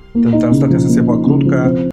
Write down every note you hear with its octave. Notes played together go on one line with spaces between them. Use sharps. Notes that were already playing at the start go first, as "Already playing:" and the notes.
A#3
D#4
C#3
F3
A#3
D#4
C#3
F3
C4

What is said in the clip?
ten, ta ostatnia sesja była krótka,